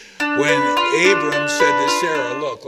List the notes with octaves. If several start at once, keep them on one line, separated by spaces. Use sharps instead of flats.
D4
B4
F4
D4
D4
B4
F4
D4